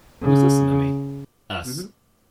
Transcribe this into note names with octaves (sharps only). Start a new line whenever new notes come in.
C#3